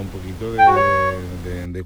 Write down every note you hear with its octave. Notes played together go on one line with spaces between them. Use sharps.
G5
F#4
C#5